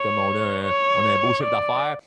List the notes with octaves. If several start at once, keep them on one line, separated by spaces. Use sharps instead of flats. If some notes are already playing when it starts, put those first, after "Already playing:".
Already playing: C#5
C#5
D5